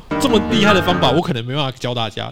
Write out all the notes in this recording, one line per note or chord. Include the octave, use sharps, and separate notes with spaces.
G2 D#3
D#2
D3 F3
F6
G1 D#6 G6
F2 D3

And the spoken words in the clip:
这么厉害的方法，我可能没办法教大家。